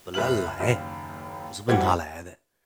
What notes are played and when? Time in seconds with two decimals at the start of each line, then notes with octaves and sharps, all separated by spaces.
0.14 F#1 E4 B4 F6 F#7
0.60 F#1 D#2
1.68 D1 G3 F#4 C5 G#6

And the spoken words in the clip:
本来来就是问他来的。